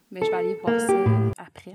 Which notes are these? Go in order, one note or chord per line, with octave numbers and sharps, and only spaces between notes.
A4
A#3
G4
A2